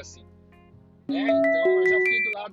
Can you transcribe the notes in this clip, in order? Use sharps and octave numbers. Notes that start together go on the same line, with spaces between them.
C#4
E5
B6
F#4
B6
D7